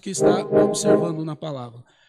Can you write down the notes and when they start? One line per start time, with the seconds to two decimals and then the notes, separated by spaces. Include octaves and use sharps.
0.17 C3 D#3 G#3
0.50 C3 D#3 G#3
0.83 C3 D#3 G#3